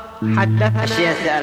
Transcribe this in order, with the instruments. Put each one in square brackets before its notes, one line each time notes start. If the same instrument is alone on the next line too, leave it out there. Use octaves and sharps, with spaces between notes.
[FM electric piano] A2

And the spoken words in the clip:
حدثنا الشيء